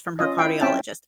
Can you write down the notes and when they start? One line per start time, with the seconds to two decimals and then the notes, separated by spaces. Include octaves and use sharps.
0.19 C#4 F4 D#5
0.39 E4 G5
0.61 C4 C#4 E5 G5 A5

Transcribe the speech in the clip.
from her cardiologist.